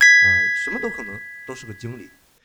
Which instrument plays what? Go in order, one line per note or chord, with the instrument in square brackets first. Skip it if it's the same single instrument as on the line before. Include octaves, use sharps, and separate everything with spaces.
[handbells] G#6 B6